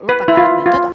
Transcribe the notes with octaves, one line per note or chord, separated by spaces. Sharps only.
B4
E4
F4
F4